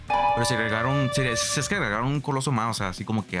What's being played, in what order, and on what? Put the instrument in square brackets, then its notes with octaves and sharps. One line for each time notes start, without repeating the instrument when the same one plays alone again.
[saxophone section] D5 [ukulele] G#5 B5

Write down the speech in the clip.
Pero si agregaron, si es, que agregaron un coloso más, o sea, así como que